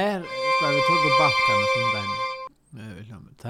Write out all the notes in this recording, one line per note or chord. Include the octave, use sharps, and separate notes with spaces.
C5 C6 D6